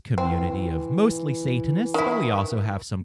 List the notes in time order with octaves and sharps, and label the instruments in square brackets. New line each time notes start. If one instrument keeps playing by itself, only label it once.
[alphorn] E3 [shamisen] C4
[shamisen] D#3 E4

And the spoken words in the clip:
community of mostly Satanists, but we also have some